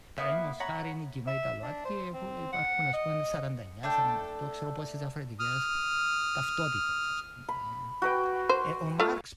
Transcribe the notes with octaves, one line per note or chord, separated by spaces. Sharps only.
A#3 B3 E4
C#5 F#5 A#5 B5
E5
D4
C5
C4
F#5
D#5
A3 D4 A4 G5
D#6 F6
B5
F#4 B4 G5
C5
A3 F4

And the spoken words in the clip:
παραδείγματος χάρη είναι η κοινότητα ΛΟΑΤΚΙ έχουν- υπάρχουν ας πούμε 49-48 ξέρω πόσες διαφορετικές ταυτότητες ας πούμε. Ε, ο Μάρξ